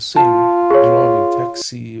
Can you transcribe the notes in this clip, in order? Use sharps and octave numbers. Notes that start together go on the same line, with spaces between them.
F4 A5
G#4 C#5